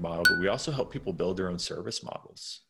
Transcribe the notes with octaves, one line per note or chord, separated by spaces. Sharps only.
F#6